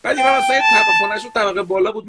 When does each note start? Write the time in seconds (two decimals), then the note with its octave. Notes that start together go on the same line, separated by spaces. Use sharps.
0.15 G5
0.61 A5